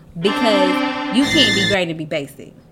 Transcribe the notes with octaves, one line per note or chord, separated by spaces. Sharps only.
C4 D4
A1 A6 A#6 C7